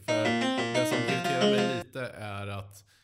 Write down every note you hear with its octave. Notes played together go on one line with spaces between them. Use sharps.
D#4
A#2
C4
A#2
D#4
A#2
F3
F3
G#3
F3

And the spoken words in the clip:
För det som irriterar mig lite är att